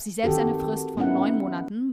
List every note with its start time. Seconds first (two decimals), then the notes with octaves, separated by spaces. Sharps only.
0.24 D#3 C4 F#4 G4 A4
0.97 B3 C#4 D#4 E4 F#5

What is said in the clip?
sich selbst eine Frist von neun Monaten,